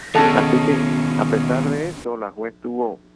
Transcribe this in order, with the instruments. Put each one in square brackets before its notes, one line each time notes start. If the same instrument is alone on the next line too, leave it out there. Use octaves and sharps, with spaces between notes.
[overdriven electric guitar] D#2 B2 [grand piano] C#4 G#4 D#5 [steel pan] A4 F#5 A5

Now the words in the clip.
Así que a pesar de eso, la juez tuvo